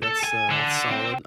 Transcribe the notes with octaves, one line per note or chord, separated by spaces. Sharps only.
A4
G#5
D3
C4